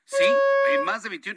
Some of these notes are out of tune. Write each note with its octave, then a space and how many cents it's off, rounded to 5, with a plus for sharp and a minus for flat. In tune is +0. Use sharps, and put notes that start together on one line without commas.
C#5 -10